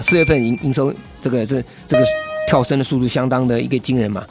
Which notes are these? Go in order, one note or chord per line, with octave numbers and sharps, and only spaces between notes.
D7
D#5